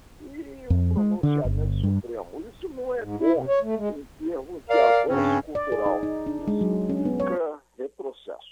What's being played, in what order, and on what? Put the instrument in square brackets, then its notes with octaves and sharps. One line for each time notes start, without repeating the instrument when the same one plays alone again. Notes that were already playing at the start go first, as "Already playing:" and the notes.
[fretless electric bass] F2
G#3
D3
G1
G2
[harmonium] G#2
E4
C3
C#5
A3
G#3
[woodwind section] A#4 D5 F5
G2 C#3 C4 C#4
[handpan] D5
G#4
D#4
D#4
D4
G#3
F#3
C#4
B3
C#5